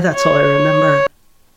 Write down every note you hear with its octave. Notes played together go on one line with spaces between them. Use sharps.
C#5